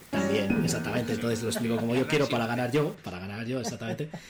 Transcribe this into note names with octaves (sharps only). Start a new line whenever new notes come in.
F#3 G3 C#4
E2 A#3 D#7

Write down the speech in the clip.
también, exactamente. Entonces lo explico como yo quiero para ganar yo, para ganar yo, exactamente.